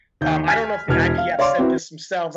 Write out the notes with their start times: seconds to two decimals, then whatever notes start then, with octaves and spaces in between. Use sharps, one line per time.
0.21 D#2 G6
0.48 G#5 F6 B6
0.88 E1 E3 F6 G#6
1.18 F5
1.39 C#5 D5 F5 C6 D6
1.58 C4 E4 F#4 B4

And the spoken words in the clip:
Um, I don't know if the IPF said this themselves.